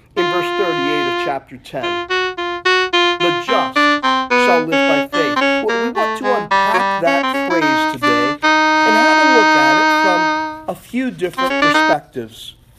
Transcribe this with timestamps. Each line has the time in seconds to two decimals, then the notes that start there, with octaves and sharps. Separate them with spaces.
0.18 F4
1.83 F4
2.10 F#4
2.38 F4
2.66 F#4
2.93 F4
3.20 F4
3.48 C4
3.76 D4
4.03 C4
4.31 B3
4.72 C#4
5.14 D4
5.36 C4
5.41 C#4
5.69 A#3
5.96 A3
6.24 G#3
6.51 G3
6.74 F#3
6.79 G3
7.07 C#4
7.23 C4
7.34 C#4
7.50 E4
7.61 D#4
8.03 D4
8.44 D#4
11.38 C4
11.50 C#4
11.62 D4
11.74 D#4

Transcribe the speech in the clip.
in verse 38 of chapter 10. The just shall live by faith. We want to unpack that phrase today and have a look at it from a few different perspectives